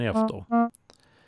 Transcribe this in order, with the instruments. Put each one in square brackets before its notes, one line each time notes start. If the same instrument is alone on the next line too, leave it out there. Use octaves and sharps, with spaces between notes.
[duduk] A3
A#3